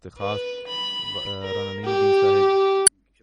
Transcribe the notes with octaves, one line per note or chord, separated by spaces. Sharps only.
B4
B5
A#4
G4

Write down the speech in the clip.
Khas, äh, Rana Naimuddin Sahib